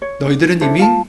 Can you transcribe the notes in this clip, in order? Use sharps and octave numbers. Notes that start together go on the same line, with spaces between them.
C#5
D4
D4 E4 A4 C5
F4 A5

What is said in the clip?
너희들은 이미